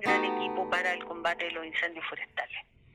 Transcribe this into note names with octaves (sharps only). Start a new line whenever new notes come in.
A3 B3 D#4 F#4 G4